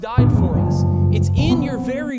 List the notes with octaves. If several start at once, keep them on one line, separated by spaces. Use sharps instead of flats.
A2 D3 B3 D4
E2 F3 G#3 C4
F#1 G2 F3
E1
B3 C4